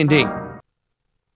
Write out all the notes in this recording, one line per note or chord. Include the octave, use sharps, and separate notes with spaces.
F#3 G3 A#3 D#4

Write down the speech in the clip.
and D.